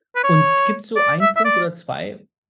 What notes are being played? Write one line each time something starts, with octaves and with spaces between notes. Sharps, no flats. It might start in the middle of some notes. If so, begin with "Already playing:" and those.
B4
C#5
D5
E5
E5
D5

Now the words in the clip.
Und gibt es so einen Punkt oder zwei,